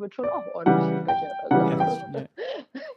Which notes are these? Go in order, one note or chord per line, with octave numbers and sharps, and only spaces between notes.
D5
C#3 E3 G3 F#5
G5
C#3 E3 G3 F#5
G5